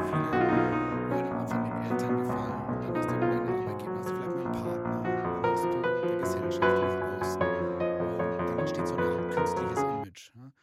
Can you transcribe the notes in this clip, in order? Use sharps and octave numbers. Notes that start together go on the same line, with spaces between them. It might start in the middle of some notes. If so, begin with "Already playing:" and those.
Already playing: G#1 F#2 D#3
D#3
B1 F#4
F4
D#4
B1 F4
B1 D#4
B1
F#3 C#4
A#1
A#1
A#1
F#3 B3
B2
C#2
C#2
B1
F3
D#4
B1
F4
A#2
F#3 F#4
G#2
F#3
F#3
F3
A#1
F3
A#1
F3 F#4
F2
F3 A#4
F3
F3 B4
F3
F#2
F3
F#2 B4
F#2
F#2
F#2
F2 C#5
F3
F3 D#5
F2
F2 C#5
F2
D#3 C#5
F2
F2 B4
F2
B4
F2 A#4
F#3
C#3 G#4